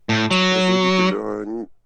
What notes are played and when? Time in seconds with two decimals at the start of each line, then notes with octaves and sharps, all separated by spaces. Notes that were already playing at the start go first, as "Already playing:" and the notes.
0.09 A2
0.31 F#3